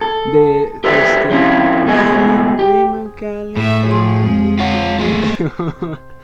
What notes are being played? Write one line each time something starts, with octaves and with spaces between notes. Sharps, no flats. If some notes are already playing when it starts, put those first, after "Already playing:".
A4
G4 A4 B4 C5 D5 E5
F2 F3 C#4 E4 F4
C#2 B2 A3 G#4 D#5
G4
A2 A4 E5
F3 G#4 C#5 C6
F2 G#3 C4
F4 C#5 F#5
A#1 F3 A3 G#4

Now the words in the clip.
De este. Cali, Remo, Californication.